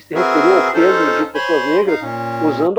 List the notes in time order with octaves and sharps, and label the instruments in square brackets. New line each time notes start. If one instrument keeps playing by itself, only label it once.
[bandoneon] C4 F#4 G#4 A#4 B4 E5
C#4 D#4 F4 A4 C5
C5 C#5 G#5 B5 C6
D#4 F5
A#2 C#4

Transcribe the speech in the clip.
se referiu ao peso de pessoas negras usando